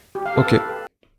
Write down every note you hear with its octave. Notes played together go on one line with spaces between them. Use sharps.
G4
F5
A4
B4